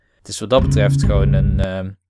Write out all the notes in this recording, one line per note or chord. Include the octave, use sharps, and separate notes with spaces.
E2 C#3
G#1 C#2